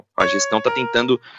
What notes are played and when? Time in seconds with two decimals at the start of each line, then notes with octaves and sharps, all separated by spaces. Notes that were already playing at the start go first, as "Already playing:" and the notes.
0.20 C#5
0.67 A#4